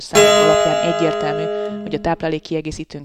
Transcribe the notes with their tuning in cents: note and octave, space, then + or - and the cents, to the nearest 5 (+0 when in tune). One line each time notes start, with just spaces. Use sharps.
G#3 +0 E5 +40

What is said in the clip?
számok alapján egyértelmű, hogy a táplálék kiegészítőn